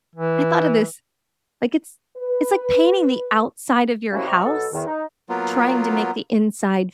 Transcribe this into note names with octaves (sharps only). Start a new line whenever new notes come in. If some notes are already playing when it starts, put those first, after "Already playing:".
E3
B4
C3 F#3 A#3 C#4 E4 F#4
C3 G3 G4 D5 A#5 C#6
B2 F#3 F#4 A4
E2 D#3
D#4
F#3 A#3 B3 F4